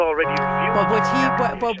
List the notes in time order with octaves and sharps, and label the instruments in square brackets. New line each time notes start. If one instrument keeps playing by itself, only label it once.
[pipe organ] C#3 F#3 C#5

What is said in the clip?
already reviewed. But would he? But, but